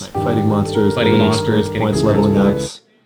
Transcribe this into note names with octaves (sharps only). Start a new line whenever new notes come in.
G2 D#3 G4
A4
A#4
G2 D#3 A#4
C#2 C#3 E3 G#4
A4
B4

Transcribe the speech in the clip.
Like fighting monsters, Fighting getting monsters, experience points, experience leveling points.